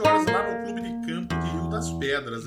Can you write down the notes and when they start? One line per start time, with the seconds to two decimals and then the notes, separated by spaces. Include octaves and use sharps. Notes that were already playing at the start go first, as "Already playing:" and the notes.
0.05 D#4
0.27 A#3
1.30 E2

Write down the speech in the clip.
horas, lá no Clube de Campo de Rio das Pedras.